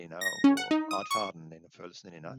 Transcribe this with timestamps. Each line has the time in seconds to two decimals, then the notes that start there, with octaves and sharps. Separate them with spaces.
0.21 A#6
0.44 C#4
0.57 F#5
0.71 D#4
0.91 D#6
1.11 C#6